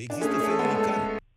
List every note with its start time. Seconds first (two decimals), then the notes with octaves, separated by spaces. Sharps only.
0.10 D4
0.21 A3 C#4 G#4
0.40 A3 C#4
0.49 A4
0.59 G#3 B3
0.77 A4